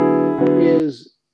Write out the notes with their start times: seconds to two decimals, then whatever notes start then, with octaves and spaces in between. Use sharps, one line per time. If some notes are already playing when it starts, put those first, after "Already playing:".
Already playing: D3 F#3 B3 E4 G#4
0.38 D3 F#3 B3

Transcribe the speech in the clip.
is